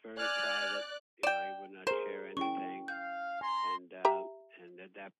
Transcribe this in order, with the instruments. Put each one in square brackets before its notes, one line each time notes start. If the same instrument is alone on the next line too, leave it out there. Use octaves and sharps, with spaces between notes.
[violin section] D5 F#6 [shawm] G#5 [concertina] F6
[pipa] D5 G5 [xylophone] E7
[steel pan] G#4 A#4 [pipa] C5
[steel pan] C#4 E4 [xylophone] G5 C#6
[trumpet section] F5 [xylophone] G6
[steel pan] G#5 [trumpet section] A#5 C6
[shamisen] G4 E5 A#5